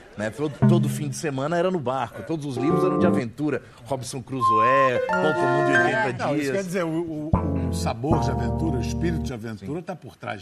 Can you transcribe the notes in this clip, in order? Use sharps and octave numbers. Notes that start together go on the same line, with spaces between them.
C3 G#3
F4 G4
D3 F3 F#4
A2 G3
C6
B4 C5
F#3 D#5 A5 F6
F4
B2 G6 A6
F2 E3 A3
D2 A#2 G3 A#3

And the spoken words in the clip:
Né? Todo, todo fim de semana era no barco. Todos os livros eram de aventura. Robson Crusoe, Volta ao Mundo em 80 Verne. Não, isso dias. quer dizer, o, o- o sabor de aventura, o espírito de aventura está por trás